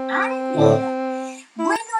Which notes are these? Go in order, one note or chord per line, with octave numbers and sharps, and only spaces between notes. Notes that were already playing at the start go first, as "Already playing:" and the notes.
Already playing: C4
A2 D3
E4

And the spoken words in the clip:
Arendelle. Bueno,